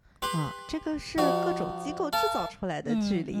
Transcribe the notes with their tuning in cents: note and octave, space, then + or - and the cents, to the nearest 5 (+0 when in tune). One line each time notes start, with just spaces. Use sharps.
G4 +25 B4 +0 C6 +15
F3 +0 D#4 -40 F#4 +30
A#4 -40 F5 -40 A5 -10